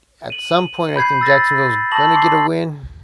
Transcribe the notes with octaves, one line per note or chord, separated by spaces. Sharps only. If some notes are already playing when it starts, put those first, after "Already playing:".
D#7 F#7
B5 G6 G#6 C7
E6 A6 A#6
A5 C#6 D#6 E6 A#6 F#7
C6 D6 C7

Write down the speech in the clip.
at some point, I think Jacksonville's gonna get a win,